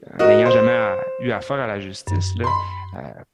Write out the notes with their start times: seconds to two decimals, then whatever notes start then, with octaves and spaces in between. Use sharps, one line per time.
0.19 F#4 A#4 D#5
0.46 C5
2.07 F#2
2.44 B5 C6